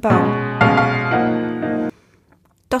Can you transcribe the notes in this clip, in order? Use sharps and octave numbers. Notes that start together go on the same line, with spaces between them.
B2 G#3 C#4
B2 G#3 C#4 F5
F5
F3 A#3 D#4 F#5
F3 A#3 D#4